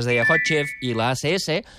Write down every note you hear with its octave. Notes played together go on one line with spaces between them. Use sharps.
D7
A6
B6
C#7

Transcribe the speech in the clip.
es deia Hotchef i la ACS,